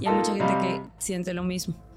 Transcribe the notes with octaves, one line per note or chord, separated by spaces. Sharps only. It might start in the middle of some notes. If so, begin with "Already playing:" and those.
A#3 D#4 F4 A4 D#5
C3 G3 D#5 F5